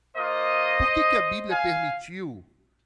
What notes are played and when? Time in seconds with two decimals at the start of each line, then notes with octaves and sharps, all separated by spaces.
0.16 A#3 F4 C5 D#5
1.50 F5 G#5